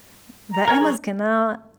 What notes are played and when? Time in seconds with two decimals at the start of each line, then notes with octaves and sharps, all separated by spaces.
0.53 A#5
0.68 A#4 C#5 G#5
0.81 F#3 G#4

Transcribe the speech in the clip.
והאם הזקנה